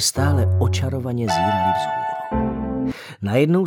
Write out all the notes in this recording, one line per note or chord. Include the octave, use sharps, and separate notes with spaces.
F#2
E5 F#5 A5
C2 A3 C4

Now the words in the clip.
stále očarovaně zírali vzhůru. Najednou